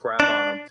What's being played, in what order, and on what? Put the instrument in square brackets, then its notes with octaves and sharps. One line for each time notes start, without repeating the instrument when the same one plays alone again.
[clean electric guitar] D4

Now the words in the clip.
crap on them.